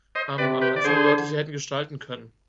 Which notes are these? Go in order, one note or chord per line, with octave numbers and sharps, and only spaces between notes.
C5 D#5
C3 B4 D5
G4 B4
D5
D3 G#4 C5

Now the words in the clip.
ähm, am Anfang deutlicher hätten gestalten können.